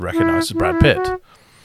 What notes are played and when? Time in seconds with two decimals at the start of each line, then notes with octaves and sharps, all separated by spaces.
0.13 E4
0.54 E4
0.63 F#4
0.72 E4
0.95 F#4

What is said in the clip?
recognize as Brad Pitt.